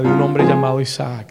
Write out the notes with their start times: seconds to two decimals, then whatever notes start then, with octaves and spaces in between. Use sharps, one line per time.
0.04 C2 F4
0.39 C3 F3 G#3 G#4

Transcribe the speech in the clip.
de un hombre llamado Isaac.